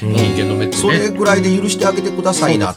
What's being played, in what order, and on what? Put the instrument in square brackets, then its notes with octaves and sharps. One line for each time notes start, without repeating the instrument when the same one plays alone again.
[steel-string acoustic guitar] F#3 C#4 F#4 C#5 F5
G#2 F#3 C#4
G#2 F#3 C#4
F#3 C4 F4
D#3 A#3 D#4